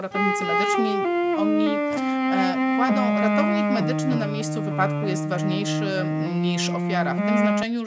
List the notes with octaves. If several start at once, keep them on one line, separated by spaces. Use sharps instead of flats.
G#4
G#4
G4
F4
D#4
D4
C4
C4
G#3
D#3
D3
D#3
D3
D#3
D#3
D#3
D#3
F3
G#3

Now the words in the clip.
ratownicy medyczni, oni e, kładą, ratownik medyczny na miejscu wypadku jest ważniejszy niż ofiara, w tym znaczeniu,